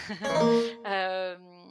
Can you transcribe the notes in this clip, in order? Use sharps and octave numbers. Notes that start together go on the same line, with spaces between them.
C#4
E3
D#4
A#3